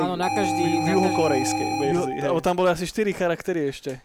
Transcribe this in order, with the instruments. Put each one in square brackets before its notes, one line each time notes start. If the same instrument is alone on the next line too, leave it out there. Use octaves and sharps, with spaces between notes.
[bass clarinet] G#2 [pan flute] G5 [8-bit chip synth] G#5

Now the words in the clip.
Áno, na každý- V, v juhokorejskej verzii. Juho, lebo tam boli asi 4 charaktery ešte.